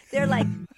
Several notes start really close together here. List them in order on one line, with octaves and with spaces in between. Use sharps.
G#3 E3 A2 F#3